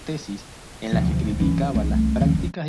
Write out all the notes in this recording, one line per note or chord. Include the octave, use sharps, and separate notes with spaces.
D2 G2 C3 F3
D1 D#2
F#1 E3 C#4
C2 A3 C4
D2 D#3 F3 C#4
E1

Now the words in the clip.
tesis en las que criticaba las prácticas